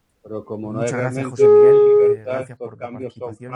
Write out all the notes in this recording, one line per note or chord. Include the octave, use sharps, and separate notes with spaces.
G#4